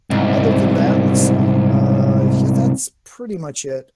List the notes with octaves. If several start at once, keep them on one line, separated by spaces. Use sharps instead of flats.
C2 G#2